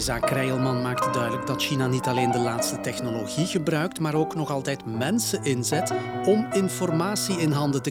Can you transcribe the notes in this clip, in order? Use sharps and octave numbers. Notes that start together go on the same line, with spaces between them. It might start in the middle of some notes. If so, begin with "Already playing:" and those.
Already playing: F#2
C2 D#5 D#6
C2
D#6
G2 C5 C6
G2
F#2
A5
C4 G5
F#5
E5
G2 D#5
B3
G2 E5
C4
F#2 G4 G5
F#2
A2
A2
B2 F#5
E5
F#4 F#5
B2
B2 E5
B2 E5
C2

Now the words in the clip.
zaak Krijlman maakte duidelijk dat China niet alleen de laatste technologie gebruikt, maar ook nog altijd mensen inzet om informatie in handen te